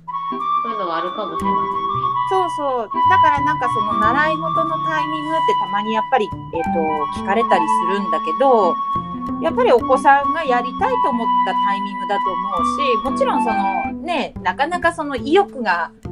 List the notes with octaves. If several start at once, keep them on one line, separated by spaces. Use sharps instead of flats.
B5
C#6
D6
C#6
D6
C#6
B5
C#6
C#6
D6
C#6
B5
C#6
B5
B5
C#6
D6
C#6
D6
C#6
B5
A5
G5
B5
C#6
C#6
B5
A5
B5
C#6
C#6
C#6
C#6
A5
B5
B5
B5
C#6
D6
C#6
A5
G5